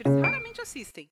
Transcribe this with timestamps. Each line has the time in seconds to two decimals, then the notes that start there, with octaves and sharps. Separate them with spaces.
0.05 C#3
0.24 D7